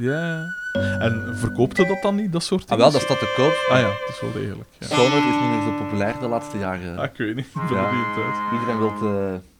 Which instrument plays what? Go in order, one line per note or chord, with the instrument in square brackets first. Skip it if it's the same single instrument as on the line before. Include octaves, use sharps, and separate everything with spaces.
[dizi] F#6
[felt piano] G1 [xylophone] C#5
[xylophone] C#5 B6 [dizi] G5
[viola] C5 D5
[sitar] D3 D4
[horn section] G#2 C6